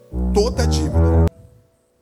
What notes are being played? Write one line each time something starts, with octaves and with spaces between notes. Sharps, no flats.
B1
D#2
E2